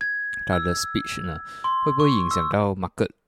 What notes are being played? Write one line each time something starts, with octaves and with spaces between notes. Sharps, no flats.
G#6
E6
C6
C#6
E6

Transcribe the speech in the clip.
他的 speech 呢，会不会影响到 Market？